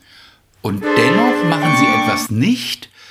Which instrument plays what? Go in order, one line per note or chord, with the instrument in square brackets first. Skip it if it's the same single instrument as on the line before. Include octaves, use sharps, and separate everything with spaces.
[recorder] D4 [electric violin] G#4 A4 [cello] B4 C5
[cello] A3 A#3 [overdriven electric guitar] G5 [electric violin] C#6 D6